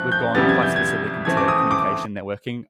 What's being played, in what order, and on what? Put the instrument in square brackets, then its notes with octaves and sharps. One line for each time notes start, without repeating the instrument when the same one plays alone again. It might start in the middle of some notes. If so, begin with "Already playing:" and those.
Already playing: [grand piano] F3 A3 C4 F#6
G6
F2 C3 E3 G3 B3 A6
G#6
G6
G#6
C#3 E3 A3 C4 G#6
D6
D#6
D6